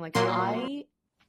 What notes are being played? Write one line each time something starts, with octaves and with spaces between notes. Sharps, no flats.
A#2 F#3 A#3 C6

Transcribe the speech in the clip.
Like I,